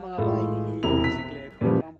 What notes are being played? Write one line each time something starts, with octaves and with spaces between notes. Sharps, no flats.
A2 G#3 F4 A4
E1 C3 E4 F7
B6
A#2 C#3 E3 F3 G3